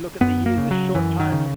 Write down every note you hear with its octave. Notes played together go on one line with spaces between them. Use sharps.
F#2 B3
A#3
C#3
F#3
F#2 E3
D#3
C#3